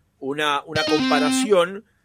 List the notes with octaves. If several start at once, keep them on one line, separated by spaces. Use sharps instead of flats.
D#5
D#4
C4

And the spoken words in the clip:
una, una comparación